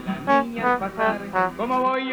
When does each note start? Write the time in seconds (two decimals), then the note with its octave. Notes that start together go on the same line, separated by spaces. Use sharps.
0.28 C#4
0.63 B3
0.99 A3
1.35 F#3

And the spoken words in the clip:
la niña al pasar, ¿cómo voy